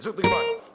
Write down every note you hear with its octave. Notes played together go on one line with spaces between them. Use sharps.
A#4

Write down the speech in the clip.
Zuk the Gemara.